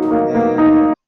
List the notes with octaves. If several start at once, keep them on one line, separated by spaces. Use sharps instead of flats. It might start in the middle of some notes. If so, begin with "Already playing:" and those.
Already playing: F#3 A#3 D#4
A#3
A#3
D#4